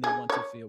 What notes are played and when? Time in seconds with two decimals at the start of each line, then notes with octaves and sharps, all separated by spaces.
0.04 G#4
0.30 C#5